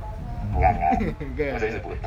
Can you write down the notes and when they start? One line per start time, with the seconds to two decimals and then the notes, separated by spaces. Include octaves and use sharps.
0.18 D#1 B2
0.41 G#2
0.53 G#1 C#2
0.75 G3 F4
0.95 F1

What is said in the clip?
Enggak enggak. Enggak, disebut.